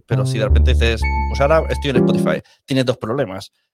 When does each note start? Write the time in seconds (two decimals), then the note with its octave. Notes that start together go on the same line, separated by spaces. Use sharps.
0.11 C3
0.49 D2
1.01 C#2 A5 C#7
1.95 E3 G3 C#4 F4 G4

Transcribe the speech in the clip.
Pero si de repente dices, pues ahora estoy en Spotify, tienes dos problemas